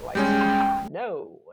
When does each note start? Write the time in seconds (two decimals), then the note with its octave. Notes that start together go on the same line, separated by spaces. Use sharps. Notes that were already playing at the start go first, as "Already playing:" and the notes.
0.15 G3 G#3 C#4 G5